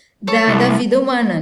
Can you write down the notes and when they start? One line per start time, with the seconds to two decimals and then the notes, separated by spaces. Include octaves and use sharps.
0.27 A4 C#5
0.48 C2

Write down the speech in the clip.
da, da vida humana.